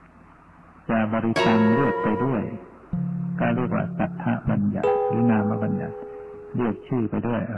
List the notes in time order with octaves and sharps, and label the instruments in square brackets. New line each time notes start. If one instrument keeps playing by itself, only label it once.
[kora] F3 F#3 [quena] A#4 [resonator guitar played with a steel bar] C#5 E5 A#5 [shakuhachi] B5
[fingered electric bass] C#3 F3
B2 D#3
[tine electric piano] G#4 [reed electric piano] B4 G5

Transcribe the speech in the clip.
จะบริกรรมเรียกไปด้วยก็เรียกว่าสัทธบัญญัติ หรือนามบัญญัติเรียกชื่อไปด้วย